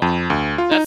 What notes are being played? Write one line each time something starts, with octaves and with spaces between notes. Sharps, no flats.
F2
D2
F4
D#4